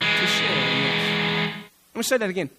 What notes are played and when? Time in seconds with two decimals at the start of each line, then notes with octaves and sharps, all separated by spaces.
0.02 E3 G#3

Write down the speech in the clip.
to share in this. I'm going to say that again.